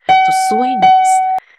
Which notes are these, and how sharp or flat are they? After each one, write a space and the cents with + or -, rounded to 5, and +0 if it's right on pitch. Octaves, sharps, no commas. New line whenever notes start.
F#5 +40
F#5 +30